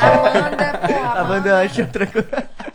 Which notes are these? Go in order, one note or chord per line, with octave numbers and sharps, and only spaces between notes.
C5 D5 D#5 A5